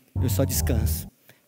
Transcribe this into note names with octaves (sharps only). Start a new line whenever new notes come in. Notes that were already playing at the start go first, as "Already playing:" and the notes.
F#2 A2 C#3
F#1 D#2 G3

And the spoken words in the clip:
eu só descanso.